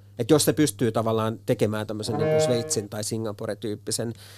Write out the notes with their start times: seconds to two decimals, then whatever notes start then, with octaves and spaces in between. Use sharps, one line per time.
2.05 F#2
2.11 D3
2.17 D#3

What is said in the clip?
että jos se pystyy tavallaan tekemään tämmöisen niin kuin Sveitsin tai Singapore-tyyppisen